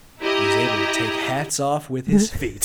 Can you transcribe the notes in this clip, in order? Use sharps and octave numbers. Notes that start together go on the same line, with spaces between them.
E4 G4 D#5 A#5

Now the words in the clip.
He's able to take hats off with his feet.